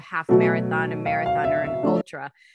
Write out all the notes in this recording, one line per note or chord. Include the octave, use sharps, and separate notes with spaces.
B2 F#3 A3
F5
F5
E5
E5
F3 A3 D4